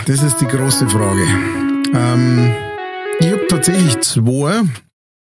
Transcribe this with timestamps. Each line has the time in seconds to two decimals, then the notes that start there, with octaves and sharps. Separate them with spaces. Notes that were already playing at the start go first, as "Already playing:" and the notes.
0.18 E4
0.31 E4
0.45 C#5
0.59 B4
0.72 C#4
0.86 E4
1.00 F#4
1.14 E4
1.28 C#4
1.41 E4
1.54 C#4
1.96 E4
2.37 G#4
2.78 F#4
2.92 F#4
3.05 G#4
3.19 B4
3.33 G#4
3.42 E4
3.46 F#4
3.60 F#4
3.75 C#4
3.88 E4